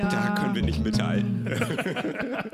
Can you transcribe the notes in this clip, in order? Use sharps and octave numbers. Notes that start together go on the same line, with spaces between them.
F#3 G#3
D#2 C#3
A#2 C#3 G#3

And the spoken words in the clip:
ja. Da können wir nicht mithalten.